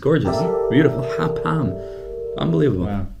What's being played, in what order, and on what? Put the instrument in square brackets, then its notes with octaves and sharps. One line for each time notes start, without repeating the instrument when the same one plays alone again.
[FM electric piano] G4 A4 A#4 D5 E5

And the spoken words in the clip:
Gorgeous. Mm-hmm. Beautiful. Hapam. Unbelievable. Wow.